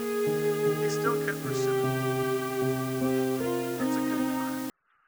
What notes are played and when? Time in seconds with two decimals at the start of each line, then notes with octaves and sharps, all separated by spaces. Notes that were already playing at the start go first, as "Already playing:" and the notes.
Already playing: A#3 G#4
0.27 D#3
0.66 D#3
1.05 C#4
1.44 C3 G4
1.84 C3
2.23 C3
2.62 C3
3.01 C4 G4
3.40 F4 A#4
3.79 C4 D#4
4.19 C4